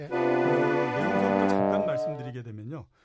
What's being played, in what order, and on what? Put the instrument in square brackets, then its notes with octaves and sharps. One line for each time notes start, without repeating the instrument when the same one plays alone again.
[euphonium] C3 [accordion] B3 D4 B4 [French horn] F4
[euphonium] G2 [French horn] A#3
[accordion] D3 [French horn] D#5